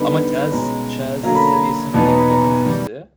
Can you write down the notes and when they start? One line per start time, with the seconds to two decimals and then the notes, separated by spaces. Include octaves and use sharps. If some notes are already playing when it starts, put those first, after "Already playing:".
Already playing: D3 G3 B3 D#4 B5
0.52 B2 G#3 C#4 A#5
1.23 D3 F#3 A#3 C#4 A#5
1.35 B5
1.47 A#5
1.94 E2 B2 F#3 B3 D#4 A5
2.06 A#5
2.18 B5
2.30 A#5
2.65 D#3 G3